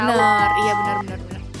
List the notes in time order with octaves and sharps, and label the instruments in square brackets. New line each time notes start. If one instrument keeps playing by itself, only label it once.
[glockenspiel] G#5 C6 D#6 B6 G7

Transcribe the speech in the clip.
Bener, iya bener bener bener.